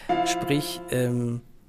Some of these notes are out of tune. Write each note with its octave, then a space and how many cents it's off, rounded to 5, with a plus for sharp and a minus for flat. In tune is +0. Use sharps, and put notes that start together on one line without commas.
F3 +0 E4 +10 F5 +25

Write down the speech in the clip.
sprich, ähm,